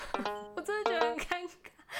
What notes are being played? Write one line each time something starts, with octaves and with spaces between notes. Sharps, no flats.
G3
G#3
A#3
A#3